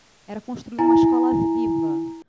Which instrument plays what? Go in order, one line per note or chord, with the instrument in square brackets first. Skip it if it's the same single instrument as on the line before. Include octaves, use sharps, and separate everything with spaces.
[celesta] E4 G#5 A#5